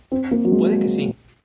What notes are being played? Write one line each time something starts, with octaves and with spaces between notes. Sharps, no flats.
C4
A#3
F#3
G#3